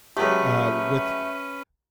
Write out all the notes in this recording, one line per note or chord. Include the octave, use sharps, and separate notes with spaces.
F#3 G#3 A3 C#4 G4 B4